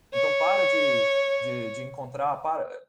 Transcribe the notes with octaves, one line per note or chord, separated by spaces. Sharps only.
C#5